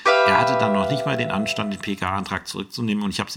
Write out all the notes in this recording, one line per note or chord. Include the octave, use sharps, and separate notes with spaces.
G4 B4 E5 F5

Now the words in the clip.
Er hatte dann noch nicht mal den Anstand, den PK-Antrag zurückzunehmen und ich habe es